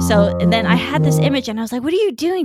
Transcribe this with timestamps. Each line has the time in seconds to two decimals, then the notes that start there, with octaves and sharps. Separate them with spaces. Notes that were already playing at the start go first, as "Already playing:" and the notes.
Already playing: F2
0.14 F3
0.41 F3
0.62 G3
0.67 F3
0.94 D#3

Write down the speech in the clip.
So and then I had this image and I was like, what are you doing,